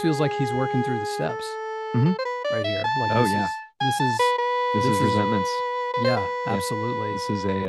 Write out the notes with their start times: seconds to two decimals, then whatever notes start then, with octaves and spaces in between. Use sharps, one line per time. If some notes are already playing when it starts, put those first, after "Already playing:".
Already playing: G#4
1.29 A4
2.05 A4
2.19 C5
2.25 B4
2.45 D5
2.64 E5
2.84 A5
3.80 G#5
4.00 A5
4.19 B4
4.39 B4
5.94 B4
6.04 C5
6.17 B4
7.48 B4